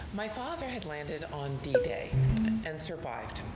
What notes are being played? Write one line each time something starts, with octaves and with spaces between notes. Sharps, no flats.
B4
C3
A3